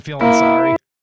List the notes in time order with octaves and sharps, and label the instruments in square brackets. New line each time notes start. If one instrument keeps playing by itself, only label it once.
[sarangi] A#3 [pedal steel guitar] E4